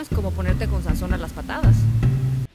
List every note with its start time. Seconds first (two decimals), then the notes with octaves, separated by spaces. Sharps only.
0.12 E2
0.48 C2
0.89 C#4
1.10 C4
1.63 D2 A2
2.03 C3